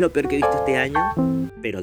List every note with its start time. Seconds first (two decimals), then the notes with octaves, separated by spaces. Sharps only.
0.25 F#4
0.42 A4 C5 D5 F5 G#5
0.95 G5 A5 C#6 G6
1.17 E3 C4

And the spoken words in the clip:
lo peor que he visto este año, pero